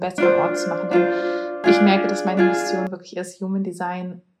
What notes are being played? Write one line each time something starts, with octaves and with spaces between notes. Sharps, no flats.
D4 F4 C5
D4 F4 C5
D4 F4 G#4
D4 F4 G#4